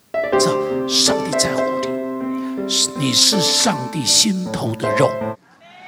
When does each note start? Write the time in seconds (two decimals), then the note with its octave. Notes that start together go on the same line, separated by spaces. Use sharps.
0.14 E5
0.24 D5
0.32 D2 G4 C5
0.70 C3
1.08 G3 A4 D5
1.33 C5 E5
1.45 C3
1.58 C5 E5
1.83 C3
2.21 C4
2.57 G3
2.96 C4
3.32 D4 A4 D5
3.71 A3
4.07 D4
4.46 A2
4.83 A2 C5 E5
5.21 A2